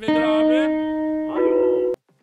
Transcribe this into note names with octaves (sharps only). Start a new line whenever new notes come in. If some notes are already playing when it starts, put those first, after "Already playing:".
D#4
E4 F#4 B4